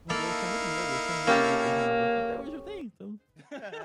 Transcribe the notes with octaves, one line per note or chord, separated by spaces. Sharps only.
A#3 D#4 E4 A4 F5
A#3 C#4 G4 A4